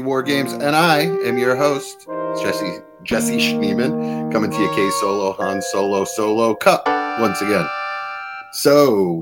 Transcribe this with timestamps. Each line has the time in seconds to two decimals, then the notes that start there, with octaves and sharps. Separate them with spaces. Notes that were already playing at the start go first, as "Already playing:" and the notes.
0.21 A#2 F3
0.82 G4
2.08 E3 D4 D#4 G4 A#4 C5
3.11 D#3 A#3
4.53 A#4 C#5
5.39 B4 C5 F5 G#6
6.86 D4 A4 B4 D5 F#5 G5 E6 F6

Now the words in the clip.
War Games, and I am your host, Jesse Jesse Schneeman, coming to you K Solo Han Solo Solo Cup once again. So,